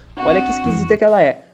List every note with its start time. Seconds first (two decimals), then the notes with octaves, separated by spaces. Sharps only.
0.17 C4 D4 F#4
0.64 F2 E3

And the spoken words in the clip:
olha que esquisita que ela é.